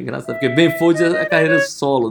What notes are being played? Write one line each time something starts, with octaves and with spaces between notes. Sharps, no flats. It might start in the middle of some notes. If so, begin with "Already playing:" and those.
E5
D#5
D#5
D5
C#5